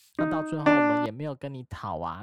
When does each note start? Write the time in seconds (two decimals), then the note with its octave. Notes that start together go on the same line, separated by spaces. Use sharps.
0.19 D#4
0.66 D4